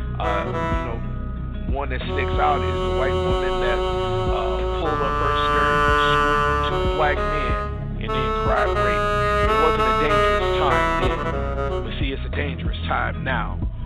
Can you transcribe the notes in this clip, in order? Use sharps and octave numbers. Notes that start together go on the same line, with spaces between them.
E3
F#3
E3
F#3
D3
F#3
G#3
A3
G#3
F#3
G#3
A3
A3
G#3
F#3
E3
F#3
E3
D3
E3
C#3
C#3
F#3